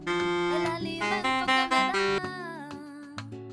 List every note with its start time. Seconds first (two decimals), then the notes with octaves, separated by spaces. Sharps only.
0.07 F3
1.01 G#3
1.24 C4
1.48 C4
1.71 C4
1.94 G3